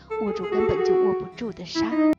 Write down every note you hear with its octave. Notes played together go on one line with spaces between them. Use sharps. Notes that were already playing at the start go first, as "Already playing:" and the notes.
A4
G#4
G#4
F#4
A4
G#4
F#4
E4
D#4